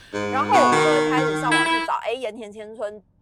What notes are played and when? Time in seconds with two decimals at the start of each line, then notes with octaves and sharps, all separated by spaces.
0.13 G#2
0.53 B2
0.72 D#3
1.17 D#3
1.51 E4
1.66 E4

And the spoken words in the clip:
然后我们就会开始上网去找，哎，盐田千春